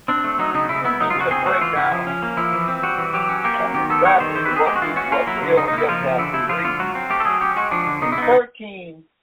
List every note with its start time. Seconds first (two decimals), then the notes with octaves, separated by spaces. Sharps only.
0.08 C4 D4
0.24 A3
0.39 F#3 D#4
0.54 C#3 D#4
0.69 C#3 E4
0.85 B3 E4
1.00 F#3 D#4
1.10 F4
1.16 C#3 F#4
1.31 C4 G#4
1.46 A3 F#4
1.61 E3 F4
1.76 C#3 E4
1.92 F3
2.07 C#4
2.22 A#3
2.37 F3 E4
2.53 E3
2.68 C4
2.83 G3 F#4
2.98 E3
3.14 F#3 G4
3.29 C#4
3.44 A#3 G4
3.59 F#3
3.75 D#3 G4
3.90 B3 A4
4.05 G3 C#5
4.20 D#3 C5
4.35 E3 C5
4.46 B4
4.51 C4
4.56 G#4
4.66 G#3 G4
4.76 F#4
4.82 E3 F4
4.96 C#4 F#4
5.12 A#3 F4
5.27 F#3 E4
5.42 D3
5.57 C#3 D#4
5.68 D#4
5.73 A#3 E4
5.88 F3 F4
6.03 C#3
6.18 D3 E4
6.34 A3 E4
6.49 F3 F4
6.64 D3 F4
6.79 F#3 F#4
6.95 C4
7.10 A3 G4
7.20 A4
7.25 F#3 G#4
7.41 C#4 G4
7.56 G#3 F#4
7.71 F3 D4
7.87 D3
8.02 C#3 D#4
8.12 E4
8.18 B3 D#4